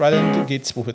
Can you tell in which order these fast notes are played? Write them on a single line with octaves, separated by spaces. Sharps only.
G#3 C#4 B3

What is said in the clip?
Ryland geht 2 für